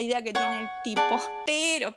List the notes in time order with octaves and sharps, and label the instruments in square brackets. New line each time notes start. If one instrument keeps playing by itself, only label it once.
[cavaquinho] C#5 F#5 C#6
G#4 D5 F#5 A5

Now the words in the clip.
idea que tiene el tipo, pero,